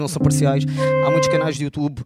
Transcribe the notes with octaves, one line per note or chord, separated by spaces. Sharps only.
E2 D3 C4
C5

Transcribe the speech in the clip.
não são parciais. Há muitos canais de YouTube